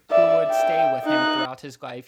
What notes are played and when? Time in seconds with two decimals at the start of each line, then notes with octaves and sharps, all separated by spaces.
0.11 D5 E5
0.47 E5 G5
1.05 D#4 F#6